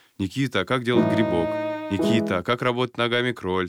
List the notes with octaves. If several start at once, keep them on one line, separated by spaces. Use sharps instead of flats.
A2 E3 F#3 D#4
E3 G#3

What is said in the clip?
Никита, а как делать грибок? Никита, а как работать ногами кроль?